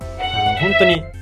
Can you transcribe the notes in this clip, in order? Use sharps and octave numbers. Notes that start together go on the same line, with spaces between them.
F#5
E5